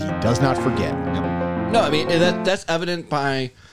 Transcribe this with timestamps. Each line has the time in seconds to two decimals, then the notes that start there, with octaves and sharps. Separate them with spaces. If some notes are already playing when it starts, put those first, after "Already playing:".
Already playing: D#3 D#4
0.09 F2
0.25 F3
0.41 F4
0.58 A#2
0.74 C#3
0.91 F2
1.07 F2
1.24 F3
1.41 C4
1.57 A2
1.74 C4
1.90 F#4
2.07 F3
2.23 A3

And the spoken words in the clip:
he does not forget. Yep. No, I mean that that's evident by,